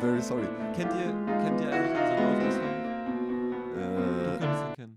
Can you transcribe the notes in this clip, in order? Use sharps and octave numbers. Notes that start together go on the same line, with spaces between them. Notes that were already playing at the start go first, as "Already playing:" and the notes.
Already playing: B3 C4 D4
A3
A#2 D4 E4
A3
E3 F4 G4
G#3
G#3 D#4 F4
B3
E3 E4 F#4
E4
E3 D#4 F4
G#3 B3
A2 C4
A#3
A#3
B2
B2
B2 B3
A#3
B2 C4
A#3
D3 D4 E4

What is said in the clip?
very sorry. Kennt ihr, kennt ihr eigentlich unseren Outro-Song? Du Äh, könntest ihn kennen.